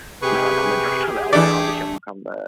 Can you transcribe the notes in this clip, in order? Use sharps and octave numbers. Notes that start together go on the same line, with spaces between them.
C3 G4 G#4 B4 C#6
E3 A3 D4 D5 D6